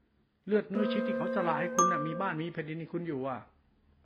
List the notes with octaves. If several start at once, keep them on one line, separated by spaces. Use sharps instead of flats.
A#3 B4 C5 D#6
D6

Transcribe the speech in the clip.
เลือดเนื้อชีวิตที่เขาสละให้คุณน่ะ มีบ้านมีแผ่นดินคุณอยู่อะ